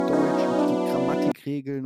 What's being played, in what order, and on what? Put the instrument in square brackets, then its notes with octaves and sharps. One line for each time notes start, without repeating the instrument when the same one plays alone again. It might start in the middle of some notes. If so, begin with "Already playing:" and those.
Already playing: [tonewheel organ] F#3 B3 E4 [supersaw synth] C#4
[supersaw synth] D#4
D4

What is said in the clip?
Deutsch und die Grammatikregeln